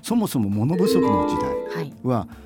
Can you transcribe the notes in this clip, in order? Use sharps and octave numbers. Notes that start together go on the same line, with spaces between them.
A4 A#4
C4 E4 G#4 A#4
G#3 D4 D5 A5 B5
F4
B4
G#4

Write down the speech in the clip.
そもそも物不足の時代は